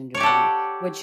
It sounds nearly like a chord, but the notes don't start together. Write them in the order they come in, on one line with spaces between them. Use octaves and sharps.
C#5 D5 G4 A4 F#5